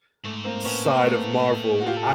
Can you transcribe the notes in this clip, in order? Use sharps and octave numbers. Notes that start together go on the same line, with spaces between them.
G#2 A3
A#3 C4
A2 B3 C#4
A#3 C4
A#3
A3 B3
F#4
F4 G4
A4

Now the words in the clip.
side of Marvel, I